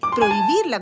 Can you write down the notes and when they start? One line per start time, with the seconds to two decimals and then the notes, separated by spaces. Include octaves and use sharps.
0.03 D6
0.12 C6
0.22 G#5
0.31 A5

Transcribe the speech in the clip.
prohibir la